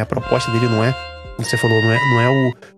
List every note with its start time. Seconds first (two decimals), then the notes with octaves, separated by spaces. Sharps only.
0.20 C5 F5
1.45 A#5
1.95 B5